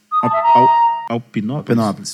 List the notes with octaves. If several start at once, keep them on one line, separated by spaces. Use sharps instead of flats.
D#6
A5
E5
A#5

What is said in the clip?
Al, Al, Alpinópolis?